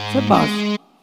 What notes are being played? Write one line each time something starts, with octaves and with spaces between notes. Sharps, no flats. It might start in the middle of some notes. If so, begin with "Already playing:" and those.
Already playing: G#2
G#3